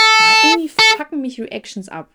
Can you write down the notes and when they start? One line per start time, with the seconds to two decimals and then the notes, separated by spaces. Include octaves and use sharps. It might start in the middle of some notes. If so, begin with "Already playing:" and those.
Already playing: A4
0.79 A4